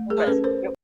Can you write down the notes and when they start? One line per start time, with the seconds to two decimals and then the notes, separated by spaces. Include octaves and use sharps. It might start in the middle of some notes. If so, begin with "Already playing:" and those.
Already playing: A3
0.10 G#4 A#4
0.27 C#4 A4 B4
0.44 A#4 C5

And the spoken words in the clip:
conversa. Hum. Eu,